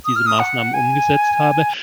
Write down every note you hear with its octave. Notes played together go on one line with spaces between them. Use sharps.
D#6
F6
D#6
F#5
G#5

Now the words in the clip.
diese Maßnahmen umgesetzt habe.